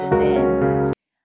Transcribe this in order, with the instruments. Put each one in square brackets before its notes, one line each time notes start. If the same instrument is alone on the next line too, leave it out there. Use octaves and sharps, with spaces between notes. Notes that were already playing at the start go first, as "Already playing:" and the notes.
Already playing: [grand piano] F#3
[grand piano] C#2 [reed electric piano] F#4 A#4
[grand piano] C#4
C#3